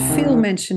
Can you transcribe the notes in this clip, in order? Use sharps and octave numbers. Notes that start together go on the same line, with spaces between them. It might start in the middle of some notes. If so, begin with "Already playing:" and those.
Already playing: C2 C3
D#3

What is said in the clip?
veel mensen